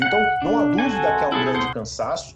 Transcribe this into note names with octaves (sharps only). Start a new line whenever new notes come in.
F#5
D4
C4 F#4 A4 G#5
E4 G#4 A4
C5 F#5 C6 D6 D#6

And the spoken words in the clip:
Então, não há dúvida que há um grande grande cansaço.